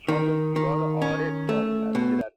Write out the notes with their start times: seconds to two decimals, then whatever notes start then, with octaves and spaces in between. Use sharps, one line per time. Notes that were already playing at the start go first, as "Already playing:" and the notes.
0.08 D#3
0.56 D#3
1.02 C#4
1.49 A3
1.95 B2